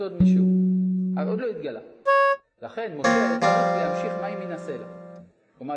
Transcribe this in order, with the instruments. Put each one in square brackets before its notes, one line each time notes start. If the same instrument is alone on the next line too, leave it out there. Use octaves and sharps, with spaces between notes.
[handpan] F#3
[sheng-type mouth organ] C#5
[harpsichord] A#3 C4 F4 C#5
F3 G3 C4 F4